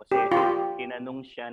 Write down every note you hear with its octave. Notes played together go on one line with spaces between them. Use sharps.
G4
F4
G4